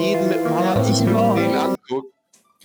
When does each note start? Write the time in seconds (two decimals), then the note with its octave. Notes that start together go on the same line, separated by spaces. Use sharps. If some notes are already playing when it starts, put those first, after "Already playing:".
Already playing: E3 C5
0.14 F4
0.45 A#3
0.75 A2 C4
1.06 G3 A#3
1.37 G3 C4